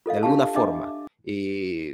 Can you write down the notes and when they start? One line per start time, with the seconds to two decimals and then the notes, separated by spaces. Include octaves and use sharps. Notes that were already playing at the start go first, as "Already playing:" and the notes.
0.06 F4 A4 D#5 F5
0.23 D4 G4 F5 A5
0.55 D4 D#5 E5 D6